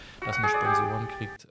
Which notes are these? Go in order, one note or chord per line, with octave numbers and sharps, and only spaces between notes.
F#4
F#5
G#4
D5
G4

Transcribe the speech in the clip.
dass man Sponsoren kriegt.